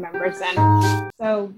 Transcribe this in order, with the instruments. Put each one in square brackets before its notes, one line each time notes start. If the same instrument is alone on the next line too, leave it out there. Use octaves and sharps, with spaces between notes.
[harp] G4
A6
G#2
G4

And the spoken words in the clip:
members, and so